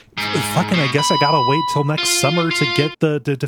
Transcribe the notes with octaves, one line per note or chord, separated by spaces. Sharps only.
G#2
B2
B5
F4
F4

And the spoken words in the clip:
F- fucking, I guess I gotta wait till next summer to get the to, to